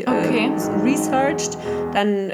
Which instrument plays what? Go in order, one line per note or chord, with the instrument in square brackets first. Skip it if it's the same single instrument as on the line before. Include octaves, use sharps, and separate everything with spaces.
[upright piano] A1 G#2 F#3 A4
A1 G#2 F#3
E2 B2 G#3
E2 B2 G#3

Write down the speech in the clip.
äh, okay. äh, researcht, dann